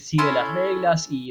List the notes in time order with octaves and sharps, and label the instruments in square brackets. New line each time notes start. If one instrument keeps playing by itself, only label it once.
[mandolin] C#4 E4 A4 C6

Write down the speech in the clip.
sigue las reglas, y